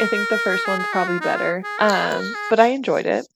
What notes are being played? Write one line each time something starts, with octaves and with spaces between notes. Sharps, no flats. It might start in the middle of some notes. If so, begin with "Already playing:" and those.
Already playing: A#4
G#4
G#4
F#4
F4
D#4
F4
G#4
A#4
G#4
B4
A#4
G#4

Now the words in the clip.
I think the first one's probably better. Um, but I enjoyed it.